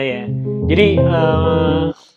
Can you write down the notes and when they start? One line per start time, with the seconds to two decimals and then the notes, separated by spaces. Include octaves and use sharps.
0.10 G#3
0.27 C3
0.45 G#3
0.62 F2
0.79 E3
0.97 C3 C5
1.15 G#3 B4
1.32 F2
1.44 B4
1.50 E3
1.67 D3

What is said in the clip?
iya. Jadi eh